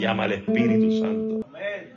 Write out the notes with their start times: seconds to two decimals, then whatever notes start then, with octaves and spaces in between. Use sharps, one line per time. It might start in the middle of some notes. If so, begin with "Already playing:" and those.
Already playing: G3
0.48 A3
0.58 A#3
0.68 A3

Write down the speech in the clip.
llama el Espíritu Santo.